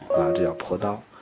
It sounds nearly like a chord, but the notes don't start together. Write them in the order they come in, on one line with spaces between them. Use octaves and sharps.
C#5 D#5 F4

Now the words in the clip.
啊，这叫坡刀，